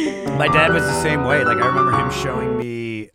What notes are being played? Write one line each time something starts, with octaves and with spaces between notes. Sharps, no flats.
G3
C#3
E2 D6
E6
G3 F#6
E2
B3
G2 F#6
E6
F#3
C#6
F#3
D6
C#2 C#6
F#3
A3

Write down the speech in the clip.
My dad was the same way. Like I remember him showing me.